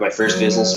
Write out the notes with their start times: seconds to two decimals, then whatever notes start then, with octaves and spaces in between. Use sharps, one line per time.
0.20 G#3
0.26 F#3 A#3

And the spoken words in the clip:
my first business